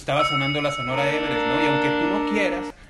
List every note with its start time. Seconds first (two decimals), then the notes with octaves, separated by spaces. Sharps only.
0.19 E6 C#7
0.91 A#3 D4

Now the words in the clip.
estaba sonando la Sonora Everest, ¿no? Y aunque tú no quieras,